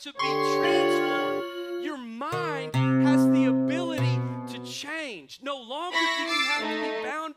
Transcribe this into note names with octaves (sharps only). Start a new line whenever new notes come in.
D3 G4 C#5 C6 C#6
F4 F#7
D#3
C3
B2
E4 B5 C#6 A#6 B6
D6 E6 A6 C7
A3 D#4